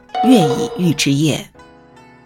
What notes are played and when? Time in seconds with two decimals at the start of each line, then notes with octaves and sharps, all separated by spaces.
0.15 F#5
0.23 A4
0.32 F#5
0.41 A#4
0.50 B5